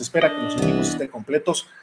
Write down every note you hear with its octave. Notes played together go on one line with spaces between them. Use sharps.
D4 D#5
C2 E3 B3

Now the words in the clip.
espera que los equipos estén completos,